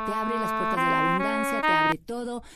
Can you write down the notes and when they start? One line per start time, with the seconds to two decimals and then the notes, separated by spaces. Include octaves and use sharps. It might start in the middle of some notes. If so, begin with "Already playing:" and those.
Already playing: A3
0.77 C4
1.19 C#4
1.63 D#4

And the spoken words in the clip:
Te abre las puertas de la abundancia, te abre todo.